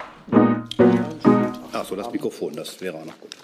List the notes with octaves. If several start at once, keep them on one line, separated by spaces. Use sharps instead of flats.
A#2 G#3 B3 D#4
A#2 F#3 B3
B2 G#3 D#4